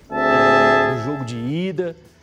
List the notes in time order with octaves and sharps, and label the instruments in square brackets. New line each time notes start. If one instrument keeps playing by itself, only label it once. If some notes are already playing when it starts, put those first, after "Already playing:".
[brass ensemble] D2 C4 G#4 E5 A5